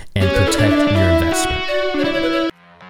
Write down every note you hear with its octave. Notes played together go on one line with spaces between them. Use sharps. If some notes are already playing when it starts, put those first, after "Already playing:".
C#4 G4
B4
E4 A4
D5
D4 C#5
E5
D5
D4
E4 E5
F#4
D5
D4 C#5
E4 D5
C#5
B4
C#5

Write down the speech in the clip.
and protect your investment.